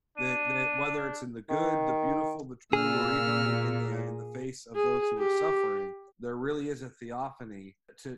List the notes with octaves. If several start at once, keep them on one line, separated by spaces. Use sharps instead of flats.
D4 D#7
D#3
A#2 A#3 G#4 E6 F6
G#4
G4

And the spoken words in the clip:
that that whether it's in the good, the beautiful, the true, or even in, in the in the face of those who are suffering, there really is a theophany to